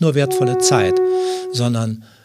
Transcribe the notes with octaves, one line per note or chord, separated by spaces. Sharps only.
F#4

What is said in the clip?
nur wertvolle Zeit, sondern